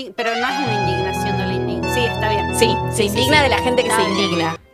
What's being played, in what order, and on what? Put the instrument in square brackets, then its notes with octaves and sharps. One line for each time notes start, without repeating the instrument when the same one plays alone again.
[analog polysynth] E5
F5
F#5
G5
F#3 G#5
B2
E2
E2
F#3
B2
E2
E2
F#3 A5
B2
E2
E2
F#3
B2
E2
E2
G2 A#5
E3
G2
E3
G2 B5
E3 C6
C#6
G2 D6
E3 D#6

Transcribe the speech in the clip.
pero no es una indignación de la indignación. Sí, está bien. Sí, se indigna de la gente que se bien. indigna.